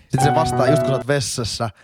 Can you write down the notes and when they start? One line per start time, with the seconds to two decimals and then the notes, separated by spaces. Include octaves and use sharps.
0.18 G5
0.22 B2 F#5
0.52 B2
0.67 E5
0.82 B2